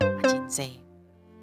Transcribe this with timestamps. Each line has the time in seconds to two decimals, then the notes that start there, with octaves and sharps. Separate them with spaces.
0.01 G2 C5
0.24 C4 C5